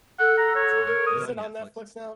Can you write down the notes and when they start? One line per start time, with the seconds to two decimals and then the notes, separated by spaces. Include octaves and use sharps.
0.19 A4 F#5
0.38 A#5
0.56 C#5
0.87 A#4
1.06 D#6